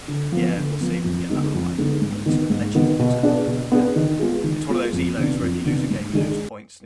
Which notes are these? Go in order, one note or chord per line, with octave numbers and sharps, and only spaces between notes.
D3
F3 B3
D3
F3 B3
F2
D3 G#3 B3 D#4
F2
D3 G#3 B3 D#4
G#2
D#3 B3
G#2
D#3 B3
B2
B3 D4 G#4
B2
B3 D4 G#4
D#3
G#3 B3 F4 G#4
D#3
G#3 B3 F4 G#4
F2
C3 D#3 B3 D4
F2
C3 D#3 B3 D4
G#2
D#3 G#3 D4 G#4